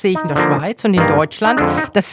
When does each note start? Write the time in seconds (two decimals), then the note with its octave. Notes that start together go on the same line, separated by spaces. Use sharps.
0.15 D#4
0.36 D3 F3 A#3
0.97 G2 D#3 A#3
1.45 D#4
1.57 F2 D3 G#3 D4
1.78 D#4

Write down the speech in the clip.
sehe ich in der Schweiz und in Deutschland. Das